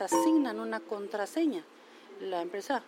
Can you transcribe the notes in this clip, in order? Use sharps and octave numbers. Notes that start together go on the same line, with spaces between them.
E4 C5 C6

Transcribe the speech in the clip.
asignan una contraseña. La empresa,